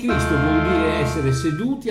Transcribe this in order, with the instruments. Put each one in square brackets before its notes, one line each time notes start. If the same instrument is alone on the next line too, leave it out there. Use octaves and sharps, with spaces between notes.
[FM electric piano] D#2 E4 [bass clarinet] G#3 [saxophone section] A3 F4 [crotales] E6 G6 D7